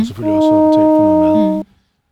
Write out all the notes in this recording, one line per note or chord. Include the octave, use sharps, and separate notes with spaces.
D#4